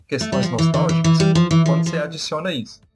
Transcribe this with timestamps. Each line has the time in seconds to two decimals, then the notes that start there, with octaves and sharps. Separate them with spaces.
0.21 A3
0.32 G3
0.43 F3
0.58 E3
0.74 D3
0.89 E3
1.04 E3
1.20 G3
1.35 F3
1.51 E3
1.66 F3
1.86 F3